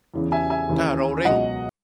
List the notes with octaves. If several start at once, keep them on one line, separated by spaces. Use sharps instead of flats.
E2 C#3 E3
E5 G#5
E5 G#5
D#2 C#3 E3
C#2 B2 F#3 D#5 F#5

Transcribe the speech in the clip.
ถ้าเราเร่ง